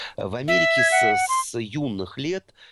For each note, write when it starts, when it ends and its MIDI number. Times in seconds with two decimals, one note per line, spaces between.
0.48 1.10 76
0.78 0.88 92
0.92 1.25 78
1.29 1.40 84